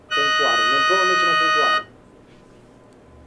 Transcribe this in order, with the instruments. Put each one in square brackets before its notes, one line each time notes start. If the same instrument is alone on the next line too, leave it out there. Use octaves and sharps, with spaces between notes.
[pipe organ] D#5 F#6